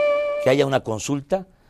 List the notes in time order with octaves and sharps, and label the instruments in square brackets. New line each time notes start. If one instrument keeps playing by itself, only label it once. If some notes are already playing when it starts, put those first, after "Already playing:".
Already playing: [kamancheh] D5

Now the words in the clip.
que haya una consulta.